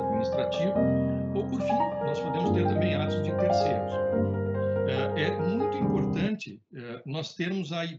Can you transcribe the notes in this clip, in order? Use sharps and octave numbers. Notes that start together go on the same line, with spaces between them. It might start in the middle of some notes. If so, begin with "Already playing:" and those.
Already playing: F2 C3 G3 A#4 C5 G#5
C5
D5
D5
F2 C3 G3 A#3 D#5
D5
G#5
A#5
D5
A#4
A#4
A#4
G2 D3 F3 A#3 G#4
A#4
G5
D#5
A#4
C5
D5
F5
G#4
C5
G2 D3 G3 A#3 A#4
A#4
A#4
C5
A#4
G#4
A#4
G#4
A#4
G#4
F1 D#2 D3 G3 A#3